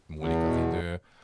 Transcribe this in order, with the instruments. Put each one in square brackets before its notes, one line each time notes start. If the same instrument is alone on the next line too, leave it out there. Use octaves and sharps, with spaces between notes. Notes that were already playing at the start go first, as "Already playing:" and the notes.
[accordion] E2
B2